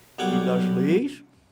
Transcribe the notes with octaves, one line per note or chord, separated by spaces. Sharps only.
B1 G3 A#3 F#5 G#5 D6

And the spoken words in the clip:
e das leis